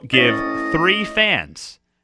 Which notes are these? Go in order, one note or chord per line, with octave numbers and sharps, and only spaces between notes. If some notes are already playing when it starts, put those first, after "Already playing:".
A2 C#4 D#5 A6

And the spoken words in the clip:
give three fans